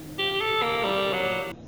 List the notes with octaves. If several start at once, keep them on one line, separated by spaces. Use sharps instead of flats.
G4
A4
A#3
G3
F#3